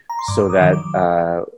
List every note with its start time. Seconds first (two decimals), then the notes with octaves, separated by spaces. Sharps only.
0.10 A#5
0.19 C6
0.28 G2 D6
0.50 D#6
0.61 D#3 F#3
0.73 D6